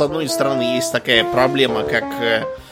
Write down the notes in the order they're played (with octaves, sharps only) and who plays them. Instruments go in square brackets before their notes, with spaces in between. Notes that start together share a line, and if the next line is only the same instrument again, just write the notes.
[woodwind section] F3
E4
F4
D2
C#4
C5